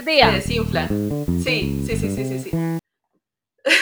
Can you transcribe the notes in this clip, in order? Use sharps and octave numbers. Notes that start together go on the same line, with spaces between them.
C2
D#1
E2
G#2
D3
F2
D#3
C#2
G1
G2
C3
E3